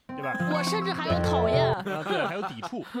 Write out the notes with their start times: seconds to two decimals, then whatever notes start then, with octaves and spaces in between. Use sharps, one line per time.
0.09 C4
0.23 G#6
0.39 F3
0.55 C#6
0.81 E6
1.10 F2
1.23 A4
1.36 E5
1.53 C3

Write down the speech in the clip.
对吧？我甚至还有讨厌，啊，对，还有抵触。